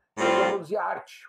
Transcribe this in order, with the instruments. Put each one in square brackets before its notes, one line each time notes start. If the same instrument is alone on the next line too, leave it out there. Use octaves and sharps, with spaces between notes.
[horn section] A2 G3 C4 F4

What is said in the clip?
Eu que vou produzir arte.